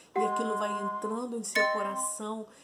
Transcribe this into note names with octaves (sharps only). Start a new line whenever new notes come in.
G#3 G4 F#5 C6
C4 D#5 C6 A6 C#7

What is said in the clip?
e aquilo vai entrando em seu coração